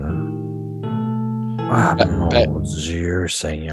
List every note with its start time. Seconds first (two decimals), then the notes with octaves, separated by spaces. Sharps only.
0.09 A2 D#3 G4
0.83 B2 A3 A4
1.59 E3 A4 G#5
2.03 D2 G#2 D3 F3 G3 G#3